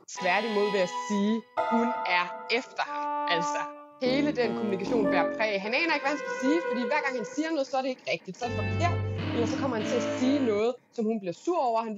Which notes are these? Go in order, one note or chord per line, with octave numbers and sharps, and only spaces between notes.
B3 G#4 B5
B4 E5 F5 A5 D#6
D4
D#2
A#2
F#1
D5
B4 C5
G1 F#3 A3 C4 A4
G#2 E3 A#3 C#4 D#4
A3 C#4 E4 D5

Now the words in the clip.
Tværtimod vil jeg sige, hun er efter ham. Altså, hele den kommunikation bærer præg. Han aner ikke, hvad han skal sige, fordi hver gang han siger noget, så er det ikke rigtigt. Så er det forkert, eller så kommer han til at sige noget, som hun bliver sur over, og han